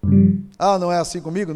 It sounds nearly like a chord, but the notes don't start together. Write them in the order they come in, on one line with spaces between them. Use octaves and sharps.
G2 C#3 G3 F3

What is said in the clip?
Ah, não é assim comigo?